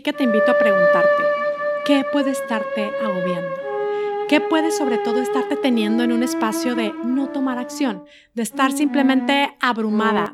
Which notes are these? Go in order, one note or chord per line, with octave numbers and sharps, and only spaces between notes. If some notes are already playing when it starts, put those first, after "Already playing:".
D5
D5
C#5
G#4
G#4
E4
D4
C#4
B3
G#3